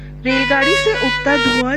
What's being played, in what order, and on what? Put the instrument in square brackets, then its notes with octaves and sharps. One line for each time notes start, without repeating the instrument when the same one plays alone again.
[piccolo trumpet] B4
C#5
B4
A#4